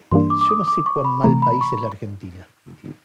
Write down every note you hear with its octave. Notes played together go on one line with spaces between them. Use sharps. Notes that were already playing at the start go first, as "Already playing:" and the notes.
G2 E3 G3 A#3 D4 C6
D6
D6
D#6
D6
C#6
B5
C3 E3 A3 A#5
B5
C#6